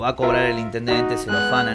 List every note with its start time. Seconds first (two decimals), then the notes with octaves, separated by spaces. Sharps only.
0.22 F4 A#4 E5
0.88 D#4 F#4
1.29 G#3 B3 F#6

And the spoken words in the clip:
va a cobrar el intendente, se lo fana.